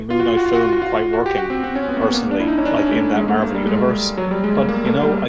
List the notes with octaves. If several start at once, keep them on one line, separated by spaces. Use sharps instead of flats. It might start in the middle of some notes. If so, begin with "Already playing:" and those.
F4
F#4
F4
F#4
F4
F#4
F4
F#4
F4
F#4
G4
F#4
C4
C4
C#4
B3
A#3
B3
A#3
D4
E4
D#4
C#4
D4
C#4
A3
G#3
A#3
A3
A#3
G3
G#3
F#3
G3
G#3
A#3
A#3
A3
G3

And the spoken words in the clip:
Moon Knight film quite working personally, like in that Marvel universe. But you know, I